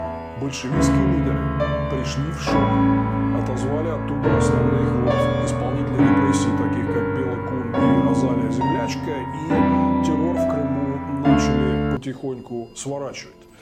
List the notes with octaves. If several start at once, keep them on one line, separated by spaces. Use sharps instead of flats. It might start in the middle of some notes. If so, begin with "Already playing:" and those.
Already playing: E2 E3 E5 A5
D2 C#3 E3
D5
A1 A2 G3 C#4 C#5
E1 E2 D3 A3 D4 A#4
D5
C#5
G2 D3 G3 C#4
A#4
F2 C#3 G3 A#3 D4 C#5
A#5
F2 E3 G3 D4
E5
D2 D3 A3 D4 F5